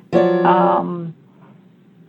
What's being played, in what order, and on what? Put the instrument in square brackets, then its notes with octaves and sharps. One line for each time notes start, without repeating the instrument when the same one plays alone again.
[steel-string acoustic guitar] F3 F#3 C#5 D5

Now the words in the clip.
um,